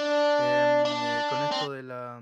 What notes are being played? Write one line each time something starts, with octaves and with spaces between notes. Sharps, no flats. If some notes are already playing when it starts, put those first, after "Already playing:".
Already playing: D4
D4
C4